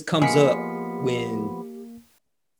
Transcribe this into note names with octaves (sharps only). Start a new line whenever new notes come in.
F3 G#3 A#3 B3 G4 B6 C#7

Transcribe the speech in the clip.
comes up when